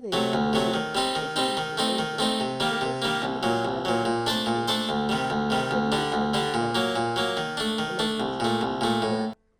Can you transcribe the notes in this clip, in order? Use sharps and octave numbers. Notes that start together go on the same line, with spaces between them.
C3 F#3 A3
D2
C3 F#3 A3
D#3
G3 C4 D#4
D#3
G3 C4 D#4
D#3
A3 C4 D#4
D#3
A3 C4 D#4
C3
D#3 G3 A#3
C3
D#3 G3 A#3
C2
A#2 F#3
C2
A#2 F#3
A#2
A3 D4 A4 C5
A#2
A3 D4 A4 C5
D2
C3 D#3 G3
D2
C3 D#3 G3
D2
D3 G3 D4
D2
D3 G3 D4
A#2
F#3 A#3
A#2
F#3 A#3
D#3
A3 D4
D#3
A3 D4
C2
A#2 A3
C2
A#2 A3
A2